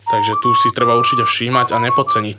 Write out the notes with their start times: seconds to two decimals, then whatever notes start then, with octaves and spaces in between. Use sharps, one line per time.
0.07 A#5
0.33 D6
0.43 C#6
0.80 D6
1.53 C#6
1.71 B5
1.89 C#6
2.07 D6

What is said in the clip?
Takže tu si treba určite všímať a nepodceniť